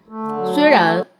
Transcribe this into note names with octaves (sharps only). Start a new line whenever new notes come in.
A3
D3
F#3
D4
A3
D3